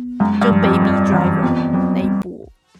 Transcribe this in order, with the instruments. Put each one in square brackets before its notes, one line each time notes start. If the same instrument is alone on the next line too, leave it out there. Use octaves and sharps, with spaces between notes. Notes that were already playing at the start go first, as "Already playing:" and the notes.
Already playing: [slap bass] B3
[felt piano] F#2 [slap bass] G#3
[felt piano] G2
[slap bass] F3
[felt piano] F2
[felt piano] F2 [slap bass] G3
[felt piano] F#2 [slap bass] E3
[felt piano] F2 [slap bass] B3
[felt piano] F2 [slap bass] F#3
[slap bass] G3